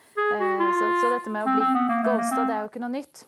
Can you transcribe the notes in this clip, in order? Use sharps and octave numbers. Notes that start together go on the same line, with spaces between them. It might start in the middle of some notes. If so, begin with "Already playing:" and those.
G#4
F#4
F4
C4
C4
B3
A#3
A3
A#3
C4